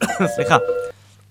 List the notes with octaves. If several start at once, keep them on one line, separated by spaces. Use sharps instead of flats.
F5
D5
B4
B4
B4